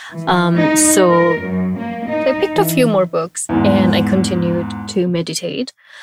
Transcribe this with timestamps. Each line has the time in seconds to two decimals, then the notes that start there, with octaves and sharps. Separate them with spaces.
0.11 E3
0.57 D#4
1.10 A#4
1.41 F#2
1.78 A#3
2.08 D#4
2.52 E3
3.49 E2 G#2